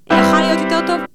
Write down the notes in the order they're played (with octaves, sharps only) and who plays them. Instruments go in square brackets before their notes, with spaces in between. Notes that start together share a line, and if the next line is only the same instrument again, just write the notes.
[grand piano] G3 C4 E4 G4 B4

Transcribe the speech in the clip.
יכל להיות יותר טוב?